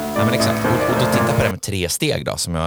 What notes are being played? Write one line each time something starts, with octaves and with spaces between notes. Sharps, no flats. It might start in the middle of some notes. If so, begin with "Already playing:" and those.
Already playing: D2
A2 D5
A1
D#2 C5
D5
F1
C5
A#2 D5